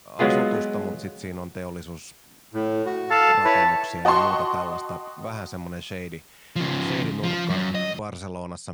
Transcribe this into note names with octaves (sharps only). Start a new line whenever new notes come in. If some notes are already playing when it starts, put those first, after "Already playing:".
F#3 G#3 B3 F4 G#4
A2
F#4
A4 F5 A5
E4 B4 C#5 A5
F#4 D#5 G5 A5 C6 C#6
C#3 F3
F3
F#2
D#5